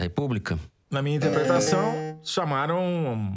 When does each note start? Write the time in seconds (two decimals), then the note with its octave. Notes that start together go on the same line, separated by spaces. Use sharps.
1.22 G2
1.33 C#3
1.44 C3
1.56 G#2
1.67 D#3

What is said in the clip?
República? Na minha interpretação, chamaram